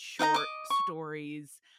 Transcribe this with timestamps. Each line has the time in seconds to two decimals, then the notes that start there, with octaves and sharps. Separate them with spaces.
0.19 D#4 D#5 F#5 A#5
0.34 D#5 D6
0.70 C#6